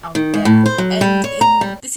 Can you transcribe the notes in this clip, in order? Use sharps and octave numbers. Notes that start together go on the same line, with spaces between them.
D#3
G#2
A2
C5
F#3
G3
C#5
A#5
G3